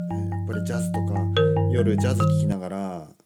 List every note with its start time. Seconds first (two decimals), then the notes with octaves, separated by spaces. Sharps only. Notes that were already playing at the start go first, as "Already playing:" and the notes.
Already playing: F3
0.11 G2
0.32 G2
0.53 F3
0.73 F3
0.95 G2
1.16 G2
1.37 D#3 A#4
1.57 G2
1.79 G3
1.99 G2
2.20 D#3